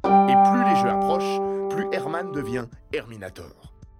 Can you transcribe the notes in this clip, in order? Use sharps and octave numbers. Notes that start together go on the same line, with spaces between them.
G3 G5